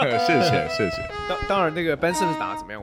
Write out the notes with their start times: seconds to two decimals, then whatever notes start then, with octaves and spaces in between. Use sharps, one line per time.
0.10 B3 F5
0.68 E5
1.11 G#4
2.09 D#4 A#5